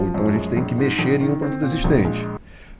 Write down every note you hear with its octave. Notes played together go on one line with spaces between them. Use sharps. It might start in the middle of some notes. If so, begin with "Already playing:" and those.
Already playing: F3
F#2
G#3
A#1
G#2
A#1
D#3
C4
A#2
A#1
G#3